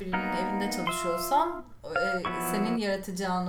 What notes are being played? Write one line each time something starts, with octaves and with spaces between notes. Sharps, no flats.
A#3 B3 D#4 A#4
F4 E5 C6
F5
F3 F#3 B3 E4 C#6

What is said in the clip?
birinin evinde çalışıyorsan e, senin yaratacağın